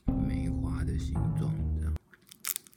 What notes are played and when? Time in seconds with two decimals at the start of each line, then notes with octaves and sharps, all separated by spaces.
0.08 D#1 C2 A#2 C4
1.15 A1 A2 D#3 E3
1.59 D#2